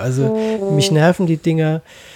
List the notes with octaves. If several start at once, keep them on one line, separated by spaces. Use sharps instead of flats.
A3
G3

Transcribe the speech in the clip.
Also mich nerven die Dinger.